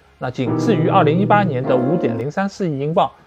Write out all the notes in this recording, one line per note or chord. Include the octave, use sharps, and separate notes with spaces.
B2 D#3 E3 D#4 E4 G4
A3 A#3 C4 D#4 F4 C#5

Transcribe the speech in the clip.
那仅次于二零一八年的五点零三四亿英镑，